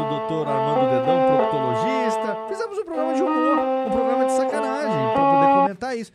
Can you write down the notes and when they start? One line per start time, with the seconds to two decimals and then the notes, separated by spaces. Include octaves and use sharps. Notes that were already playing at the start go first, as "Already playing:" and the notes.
Already playing: A3
0.44 A3
0.76 C4
1.07 C4
1.38 A3
2.95 C4
3.27 D#4
3.57 C4
3.90 C4
4.52 A3
4.83 A3
5.15 C#4